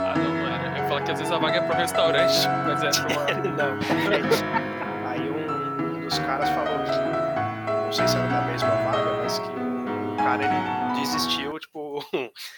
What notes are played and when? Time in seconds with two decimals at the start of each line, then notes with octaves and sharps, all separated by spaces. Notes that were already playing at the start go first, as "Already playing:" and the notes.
Already playing: F#2 E5
0.15 E3
0.46 F#1
0.77 G#3 F#5
1.01 G#5
1.10 F#2
1.24 A5
1.41 E3
1.49 E5
1.71 F#2 F#5
1.95 E5
2.03 C#3
2.18 E5
2.35 F#1
2.42 F#5
2.65 E3 E6
2.97 F#2 F#6
3.29 C#3 E6
3.60 G#2 F#6
3.91 E3
4.23 G#1
4.53 G#1
4.85 G#2
5.17 E3
5.48 C#3 E6
5.79 E3
6.11 D#2
6.42 D#2 F#5
6.66 D#5
6.73 C#3
6.89 E5
7.05 E3
7.13 E5
7.36 A2 F#5
7.67 G#3 E5
7.98 B1 E5
8.30 C#4 F#5
8.62 A2 E5
8.93 G#3 D#5
9.24 F#3 E5
9.56 B3
9.87 G#2
10.18 G#2 G#5
10.42 F#5
10.50 F#3
10.66 A5
10.81 B3
10.89 B5
11.12 E2 C#6